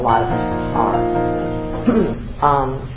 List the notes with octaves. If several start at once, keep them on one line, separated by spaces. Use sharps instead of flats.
A#2 F#5
F3 A#3 D#4
A#2
F3 A#3 D#4
A#2 F5
F3 A#3 D#4